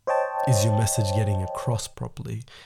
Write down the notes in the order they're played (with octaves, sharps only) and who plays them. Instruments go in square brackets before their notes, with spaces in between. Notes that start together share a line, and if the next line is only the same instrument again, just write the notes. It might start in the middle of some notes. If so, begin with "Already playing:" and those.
[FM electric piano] C5 C#5 D#5 G5 A5